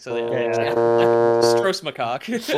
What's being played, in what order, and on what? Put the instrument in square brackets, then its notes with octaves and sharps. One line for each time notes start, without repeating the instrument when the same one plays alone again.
[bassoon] A#2
A#2
A#2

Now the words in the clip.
So yeah, Yeah, like, yeah. like Stros Macaque.